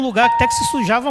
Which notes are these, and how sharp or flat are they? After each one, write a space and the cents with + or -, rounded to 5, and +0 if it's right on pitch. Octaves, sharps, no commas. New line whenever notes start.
A#5 -5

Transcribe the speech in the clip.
lugar que até que se sujava